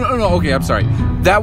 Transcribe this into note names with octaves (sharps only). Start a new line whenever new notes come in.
G#1 F2
E2
A2 C#3
A#1 E2 B3